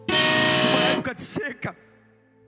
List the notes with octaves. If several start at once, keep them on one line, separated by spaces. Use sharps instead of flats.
D#4 F#4